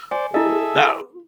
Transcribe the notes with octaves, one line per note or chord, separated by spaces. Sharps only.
C5 D5 G#5
E4 G#4 A4 D#5 E5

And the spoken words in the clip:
bah,